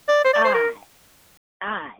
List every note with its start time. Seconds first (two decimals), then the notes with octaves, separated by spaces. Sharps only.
0.08 D5
0.24 C5
0.33 D5
0.44 C5
0.55 A#4